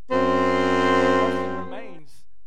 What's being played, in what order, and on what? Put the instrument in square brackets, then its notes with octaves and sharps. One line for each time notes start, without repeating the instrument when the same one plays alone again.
[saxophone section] F#2 C4 C5